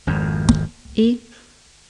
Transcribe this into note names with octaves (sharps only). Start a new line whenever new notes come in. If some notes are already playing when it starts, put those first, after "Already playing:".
G#1 F2